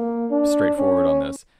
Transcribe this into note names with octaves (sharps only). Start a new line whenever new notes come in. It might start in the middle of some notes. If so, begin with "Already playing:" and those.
Already playing: A#3
D4
C#4